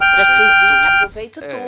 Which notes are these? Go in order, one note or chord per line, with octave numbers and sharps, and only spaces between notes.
G5 F6